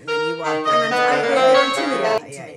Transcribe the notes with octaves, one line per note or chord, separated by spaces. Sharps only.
A#4
D#3
D#5
B3
D3
A#3
C4
C#5
C#3
A3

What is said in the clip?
And then you walk in. And I'm- I- they- they were intimidating Yeah, to yeah, me.